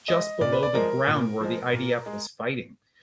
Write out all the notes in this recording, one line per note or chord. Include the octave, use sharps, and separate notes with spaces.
G#3 D#5
A#2 D5
B4
D5
F3 G#3 A#4
A#2
F3 G#3
A#2
G#3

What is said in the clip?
just below the ground where the IDF was fighting.